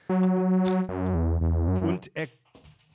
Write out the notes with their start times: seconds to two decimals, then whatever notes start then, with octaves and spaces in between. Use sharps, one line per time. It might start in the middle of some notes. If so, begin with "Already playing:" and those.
0.09 F#3
0.89 F#2
1.15 E2
1.41 E2
1.68 F#2
1.81 F#2